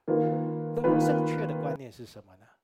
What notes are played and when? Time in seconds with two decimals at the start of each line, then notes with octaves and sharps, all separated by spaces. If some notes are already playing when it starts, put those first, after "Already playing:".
0.08 D#3 A#3 F4 B4
0.84 D#3 A#3 F4 B4